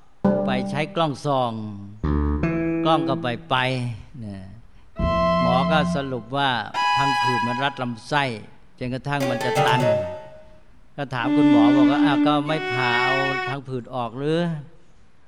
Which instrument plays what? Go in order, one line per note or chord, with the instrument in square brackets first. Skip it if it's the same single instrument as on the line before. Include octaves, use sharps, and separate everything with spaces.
[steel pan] G3
[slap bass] D2
E3
[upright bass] E2 F3 [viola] E5 C6
[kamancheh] G#5 B5
[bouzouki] C#4 F4 G4
A3
A#2 D3 G3 G#4
C3 A5
F#3 D#4
[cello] D4
F#4